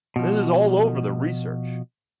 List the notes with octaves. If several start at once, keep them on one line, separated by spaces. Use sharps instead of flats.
B2 F3